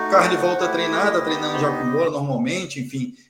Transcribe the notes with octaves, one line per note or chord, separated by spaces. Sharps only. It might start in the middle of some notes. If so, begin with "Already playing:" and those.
Already playing: A3 D#4 F#4
F#5
A3 E4 G4
E5
D#5
B3 D#4 G4
C5
D#5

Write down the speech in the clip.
Carne volta a treinar, está treinando já com bola normalmente, enfim,